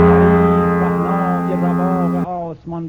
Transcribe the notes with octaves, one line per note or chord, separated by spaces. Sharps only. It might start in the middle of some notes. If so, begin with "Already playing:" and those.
Already playing: F2 G#3